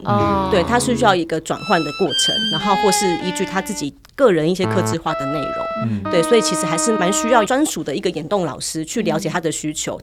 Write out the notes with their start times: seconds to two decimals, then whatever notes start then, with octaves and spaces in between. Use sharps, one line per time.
0.20 E2 C#3 E4 G#4
1.59 E6
2.09 G6
2.61 G#4
3.23 D4
4.63 A2
5.10 E5
6.05 D#4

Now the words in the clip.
哦，对，它是需要一个转换的过程，然后或是依据他自己个人一些客制化的内容。嗯，对，所以其实还是蛮需要专属的一个眼动老师去了解他的需求。